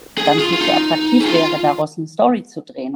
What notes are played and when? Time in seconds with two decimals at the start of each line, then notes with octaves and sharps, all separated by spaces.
0.18 G#4
0.39 F4
0.53 F4
0.61 D#4
1.20 G#4
1.25 F4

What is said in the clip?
dann viel zu attraktiv wäre, daraus eine Story zu drehen.